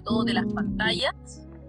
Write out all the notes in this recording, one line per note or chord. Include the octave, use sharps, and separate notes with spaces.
C2 A#2 A#3
G#3
C2 A#2 G3
F3